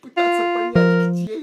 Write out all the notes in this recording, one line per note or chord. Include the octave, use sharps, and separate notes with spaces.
F4
F3 A#4